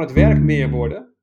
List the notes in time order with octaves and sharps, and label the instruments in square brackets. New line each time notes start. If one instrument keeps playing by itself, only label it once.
[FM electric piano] D2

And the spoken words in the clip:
het werk meer worden.